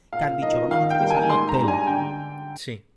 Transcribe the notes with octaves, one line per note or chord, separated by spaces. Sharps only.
A#2 F5
F3 A#3 D#4 D#5
D#3 F5
G5
G3 A#3
G#5
G#2 C6
A#5
G3 D4
G#5
D3 G5